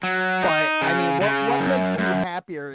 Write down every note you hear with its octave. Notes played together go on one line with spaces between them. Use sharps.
F#3
D#4
C#3
C#3
F#2
F#2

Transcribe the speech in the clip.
But I mean, what what makes you happier?